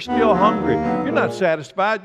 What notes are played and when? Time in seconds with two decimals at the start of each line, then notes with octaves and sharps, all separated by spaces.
0.07 D#2 B3
0.32 D3 F#3 A#3 B3 D#4
0.55 D#2 A#3
0.81 D3 F#3 B3 D#4
1.04 A#2 G#3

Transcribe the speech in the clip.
still hungry. You're not satisfied.